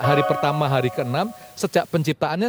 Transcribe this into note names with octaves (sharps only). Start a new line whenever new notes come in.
C#5 D#5 F#5 C#6 D#6 F#6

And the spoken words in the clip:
hari pertama hari ke-6, sejak penciptaannya